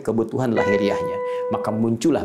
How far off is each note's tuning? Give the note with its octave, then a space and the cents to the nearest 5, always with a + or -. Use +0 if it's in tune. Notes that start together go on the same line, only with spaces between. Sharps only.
B4 +10